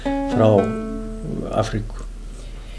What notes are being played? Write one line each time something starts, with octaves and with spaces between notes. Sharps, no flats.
C#4
B3
A3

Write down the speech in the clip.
frá Afríku.